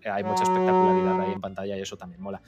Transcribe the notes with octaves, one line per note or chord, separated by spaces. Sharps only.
F#3